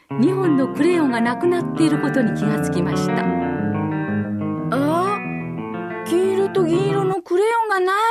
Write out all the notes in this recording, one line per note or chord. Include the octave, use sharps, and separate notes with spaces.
C#3
C#3
F3
C2
C3
F3
A#3
C2
C3
D#2
D3
G3
D#2
D#2
D3
F2
D3
F#3
A#3
F2
D3
G#2
D#3
G3
G#2
G#2
D#3
E2
B2
F#3
B3
E2
B2
A2
F3
A3
A2
A2
F3
D#2
C#3
E3